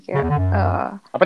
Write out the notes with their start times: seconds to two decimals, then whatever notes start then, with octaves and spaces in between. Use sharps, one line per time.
0.14 C#3
0.22 E2
0.30 D3
0.38 F#2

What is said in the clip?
kayak eh, apa